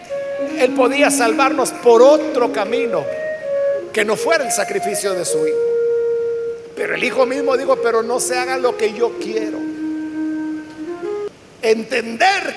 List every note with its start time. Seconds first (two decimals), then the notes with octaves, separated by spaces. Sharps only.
0.09 C#5
0.40 C#4
0.47 D#4
0.65 C#4
1.21 D#4
1.57 F4
1.95 D#4
2.32 C#4
2.51 G#4
2.64 C#5
2.68 A#4
2.88 C#5
3.06 D#5
3.39 D#5
3.43 C#5
3.74 G#4
3.80 F4
3.99 G#4
4.17 A#4
4.42 F5
4.80 F5
4.92 D#5
5.02 D#5
5.11 C#5
5.29 A#4
6.77 G#4
6.95 G#4
7.15 A#4
7.32 A#4
7.52 F4
7.64 G#4
7.75 A#4
7.89 A#4
8.01 G#4
8.12 F4
8.63 G#4
8.99 F4
9.18 D#4
9.27 F4
9.35 D#4
9.74 D#4
10.10 D#4
10.77 D#4
10.86 F4
11.04 G#4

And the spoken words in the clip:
Él podía salvarnos por otro camino que no fuera el sacrificio de su Hijo. Pero el Hijo mismo dijo, pero no se haga lo que yo quiero. Entender